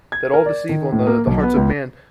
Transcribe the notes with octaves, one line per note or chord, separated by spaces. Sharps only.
G#6
A#4
D5
D#3
A2
A#3
B1
B3
C#2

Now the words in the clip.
that all this evil in the, the hearts of man